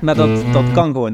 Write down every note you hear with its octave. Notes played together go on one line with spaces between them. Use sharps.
A2
B2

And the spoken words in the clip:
Maar dat, dat kan gewoon.